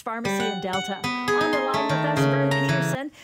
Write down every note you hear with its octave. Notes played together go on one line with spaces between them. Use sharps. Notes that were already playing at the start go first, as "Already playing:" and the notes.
G3
F#5
F#5
B3
G#4
D#4
C6
A3
D#3
C#3
A#5
E3